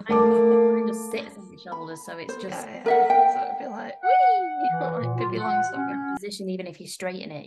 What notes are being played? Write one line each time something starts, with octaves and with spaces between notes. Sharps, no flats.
A3 A#3 A5 D6
B5
C5
A#4 E5 F#5
G5
F#5
F#5
E3
A#2
F4
F#5
C#4